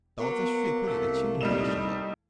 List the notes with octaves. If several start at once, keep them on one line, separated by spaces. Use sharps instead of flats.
F#3 A#3 B3
C2 A3
A2 G3 D#4 E7